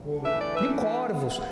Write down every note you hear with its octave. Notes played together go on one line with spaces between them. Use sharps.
E3 A3 D4 B4 E5
A4 D5
B4 E5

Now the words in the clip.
De corvos.